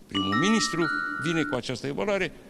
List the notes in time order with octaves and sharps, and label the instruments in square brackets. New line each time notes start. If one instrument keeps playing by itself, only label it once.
[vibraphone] D4
[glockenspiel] E6 A#6
F6 F#6